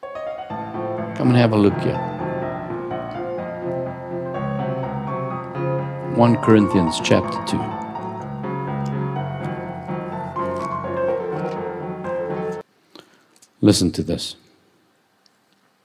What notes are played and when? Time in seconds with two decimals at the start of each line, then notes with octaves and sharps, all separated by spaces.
0.03 C#5
0.15 D#5
0.27 F5
0.38 F#5
0.50 A1 A5
0.74 A2 F3
0.98 A1
1.22 A2 F3
1.46 F1
1.70 F2 C3 D#3 F#3
1.94 F1 A5
2.19 F2 C3 D#3 F#3
2.42 A#1
2.66 A#2 F3
2.91 A#1 F#5
3.14 A#2 F3 F5
3.38 F2 D#5
3.62 C3 F3
3.86 F2
4.11 C3 F3
4.26 C5
4.34 C#2 C#5
4.59 C3 F#3 F#5
4.83 C#2 A#5
5.07 C3 F#3 C#6
5.30 F2 D#6
5.55 C#3 F3
5.79 F2
6.03 C#3 F3
6.27 A#1 A#5
6.43 C6
6.51 A#2 F3
6.59 C#6
6.70 A5
6.75 A#1 A#5
6.87 A#5
6.99 A#2 F3 A#5
7.12 C6
7.23 A1 C#6
7.36 A#5
7.48 A2 F#3 A#5
7.60 F#5
7.71 A1 A5
7.95 A2 F#3 A#5
8.20 C#2
8.43 C#3 F#3
8.67 C#2
8.92 C#3 F#3
9.16 F#1 F#5
9.40 F2 D#3 F#3
9.64 F#1
9.88 F2 D#3 F#3
10.12 F#1 A5
10.36 F#2 F3 C6
10.59 F#1 C#6
10.72 C6
10.84 F#2 F3 C#5
10.97 C5
11.08 F2 A#4
11.20 A4
11.32 D#3 F#3 F#4
11.45 A#4
11.56 F2 A4
11.80 D#3 F#3
12.04 F2 C5
12.20 A4
12.29 D#3 F#3
12.36 A4